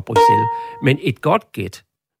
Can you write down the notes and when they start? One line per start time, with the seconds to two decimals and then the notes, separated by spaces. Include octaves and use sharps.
0.16 A#4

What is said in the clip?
Bruxelles. Men et godt gæt,